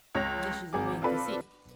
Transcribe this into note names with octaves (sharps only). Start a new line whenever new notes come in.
C#2 C#5 A#6 F7
G#1 G#4 D6
C4 F4 A4 B4 D5